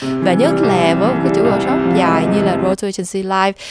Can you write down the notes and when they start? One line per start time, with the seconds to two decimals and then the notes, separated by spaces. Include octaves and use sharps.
0.02 C3
0.22 E3
0.43 G3
0.63 C2
0.84 C3
1.04 E3
1.24 G3
1.45 C2
1.65 C3
1.85 F3
2.06 G#3
2.26 E2
2.47 C3